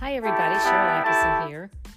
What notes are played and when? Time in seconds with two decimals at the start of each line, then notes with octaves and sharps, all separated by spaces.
0.22 A3 E4 G4 A5
0.63 G3 B3 E4 G4
1.03 A3 E4 G4 A5